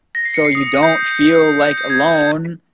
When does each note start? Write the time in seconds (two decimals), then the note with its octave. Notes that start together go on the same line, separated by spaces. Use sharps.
0.15 A#6
0.25 C7
0.34 C#7
0.45 C7
0.55 D#6
0.83 G6
1.78 G6
1.90 G#6
2.01 G6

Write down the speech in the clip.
so you don't feel like alone.